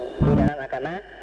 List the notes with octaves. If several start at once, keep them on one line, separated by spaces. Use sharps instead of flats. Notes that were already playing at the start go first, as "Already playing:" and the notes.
D2 D3 G#3 B3